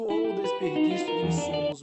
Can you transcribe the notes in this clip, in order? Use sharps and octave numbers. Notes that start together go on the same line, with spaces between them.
E4
G4
B4
F#4
D#4
F4
A#4
E2
D4
D5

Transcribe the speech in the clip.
ou desperdício de insumos